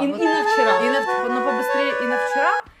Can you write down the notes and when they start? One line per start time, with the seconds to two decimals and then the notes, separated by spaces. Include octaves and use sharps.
0.18 A4
0.25 G#4 A5
0.45 A5
0.52 A4
0.66 C#5
0.79 A4
0.87 A5
1.07 F#4 B4
1.27 F#4
1.48 A5
1.69 C#5
1.89 D5
2.10 G#5
2.30 G#5